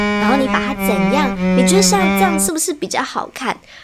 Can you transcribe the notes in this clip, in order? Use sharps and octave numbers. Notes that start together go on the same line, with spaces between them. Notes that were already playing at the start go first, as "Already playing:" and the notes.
Already playing: G#3
G#3
G3
F#3
G3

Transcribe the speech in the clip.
然后你把它怎样？你觉得像这样是不是比较好看？